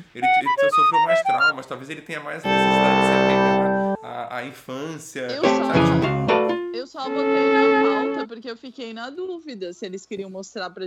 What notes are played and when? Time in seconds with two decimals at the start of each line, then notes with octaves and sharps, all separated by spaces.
0.22 F#5
0.46 B5
0.57 C#5
0.72 D#6
0.93 A#5
1.08 E5
1.25 G5
1.39 F6
2.45 C2 G3 A4
5.43 A3 C4 G4 C5 C#5
5.74 F2 C#3 E3 G#4 G#5
6.02 C#2 F#4 F5
6.28 A3 F#4 A4 B4 D5 F5
6.49 F4
7.05 C#4 A4